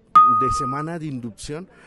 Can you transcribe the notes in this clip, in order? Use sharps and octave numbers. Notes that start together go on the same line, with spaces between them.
D#6